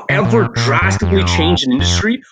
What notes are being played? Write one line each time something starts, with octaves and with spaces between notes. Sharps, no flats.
C#3
A#2
A#2
F2
G2
F2
F2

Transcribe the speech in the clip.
ever drastically change an industry